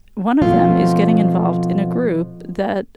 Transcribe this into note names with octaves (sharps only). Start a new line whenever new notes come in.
B2 F3 A3 C4 F4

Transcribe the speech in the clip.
One of them is getting involved in a group that